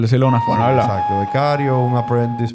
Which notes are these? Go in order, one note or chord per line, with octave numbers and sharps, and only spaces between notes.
A#5
G#5
G#5
G#5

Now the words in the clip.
decirlo de una forma, ¿verdad? Exacto, becario, un apprentice